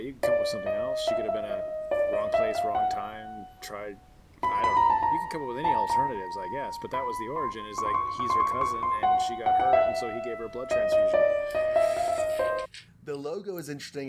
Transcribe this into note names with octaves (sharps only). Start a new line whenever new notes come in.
D5
D#5
E5
E5
D#5
D5
D#5
E5
F5
F#5
B5
B5
A#5
A5
A#5
A5
A#5
A#5
B5
C6
C#6
C6
C#6
C#6
C6
C#6
C6
C#6
C6
F#5
F#5
F#5
E5
D#5
D#5
D5
D#5
E5
F5
E5
D#5
C5